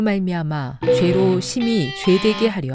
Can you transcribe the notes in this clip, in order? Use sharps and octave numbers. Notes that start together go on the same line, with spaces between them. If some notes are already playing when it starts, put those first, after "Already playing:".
B1 C3 E4 B4
G4
G3 C6